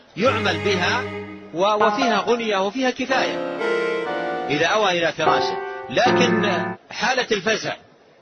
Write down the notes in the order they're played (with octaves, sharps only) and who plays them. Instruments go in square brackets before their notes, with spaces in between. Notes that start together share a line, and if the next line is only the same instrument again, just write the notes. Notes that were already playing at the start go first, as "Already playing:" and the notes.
[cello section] G2 D#4 G#4
[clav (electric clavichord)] G#3
F5
[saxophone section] C#3 F3 G#3 B3 C4 D4
F3 G#3 E4 A4 A#4
E2 F3 A#3 D4 D5 F#5
[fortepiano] F#4 G4 C5 F#5 A5
A2 F3 F#3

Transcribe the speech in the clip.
يعمل بها وفيها غنية وفيها كفاية إذا أوى إلى فراشه. لكن حالة الفزع